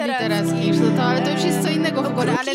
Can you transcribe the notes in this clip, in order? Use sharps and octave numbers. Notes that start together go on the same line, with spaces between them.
C3 E3 G3 E4
D4
C3 E3 G3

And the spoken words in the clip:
literacki, no to, ale to już jest co innego w ogóle. Ale